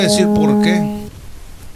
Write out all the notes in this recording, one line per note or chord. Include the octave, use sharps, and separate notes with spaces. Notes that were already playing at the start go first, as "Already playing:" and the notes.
Already playing: G#3